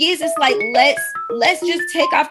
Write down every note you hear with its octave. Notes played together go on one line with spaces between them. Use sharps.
E5
D#6
G#4
C#7
E5
G#6
E6
A#4
D#5
F4
A6
C6